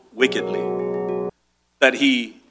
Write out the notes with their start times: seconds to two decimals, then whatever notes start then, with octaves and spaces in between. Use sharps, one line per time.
0.20 C#2 B2 F#3 G#4
0.39 A#4
0.54 G#4
0.60 F#4
0.79 G#4
0.94 G#4
1.09 F#4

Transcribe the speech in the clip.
wickedly, that he